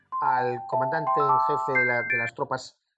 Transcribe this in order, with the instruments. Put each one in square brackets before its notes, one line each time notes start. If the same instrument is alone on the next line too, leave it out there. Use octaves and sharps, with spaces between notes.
[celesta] C6
A5
G5
E5 A5
G5 C6
E6
A5 D6
G6 C7
A6 D7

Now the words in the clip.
al comandante en jefe de, las tropas